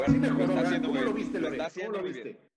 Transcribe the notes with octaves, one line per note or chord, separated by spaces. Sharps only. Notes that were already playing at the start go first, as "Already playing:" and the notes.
D#3 B3 C#4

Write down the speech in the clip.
Sí mejoró, ¿Cómo lo viste? ¿Cómo lo viste?